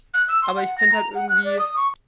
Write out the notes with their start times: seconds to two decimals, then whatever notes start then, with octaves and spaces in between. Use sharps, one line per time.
0.13 F#6
0.28 E6
0.43 C6
0.56 F#5
0.77 A#6
0.92 A#5
1.14 F#5
1.29 F#6
1.44 D5
1.58 D#6
1.76 C#6